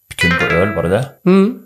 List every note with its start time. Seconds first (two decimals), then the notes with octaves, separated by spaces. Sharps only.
0.21 B4
0.31 C4
0.40 F4
0.50 E4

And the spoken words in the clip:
kun på øl, var det det? Mm.